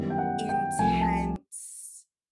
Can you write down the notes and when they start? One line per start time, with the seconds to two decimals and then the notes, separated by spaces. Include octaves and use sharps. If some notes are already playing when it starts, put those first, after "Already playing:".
Already playing: F#2 D#3 G3 B3 E4
0.10 G5
0.18 F#5
0.49 G5
0.78 C2 C3 F3 A3 G#5
1.01 A5